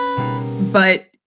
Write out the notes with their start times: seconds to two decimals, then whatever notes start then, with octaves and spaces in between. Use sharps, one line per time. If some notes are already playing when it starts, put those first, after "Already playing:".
Already playing: C#4 B4
0.17 B2 G3 A#3 D#4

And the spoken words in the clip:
But